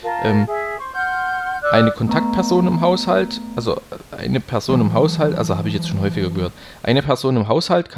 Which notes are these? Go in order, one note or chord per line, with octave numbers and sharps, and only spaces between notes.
F4 A#4 A5
G#4 E5
C5 C#6
F#5 C6 F6 G6
D5 E6 F#6
A3 B3 A#5
E3 F#3 G#3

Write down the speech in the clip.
ähm, eine Kontaktperson im Haushalt, also eine Person im Haushalt, also habe ich jetzt schon häufiger gehört, eine Person im Haushalt